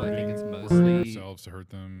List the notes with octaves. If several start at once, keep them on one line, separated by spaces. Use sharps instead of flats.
G#3
F3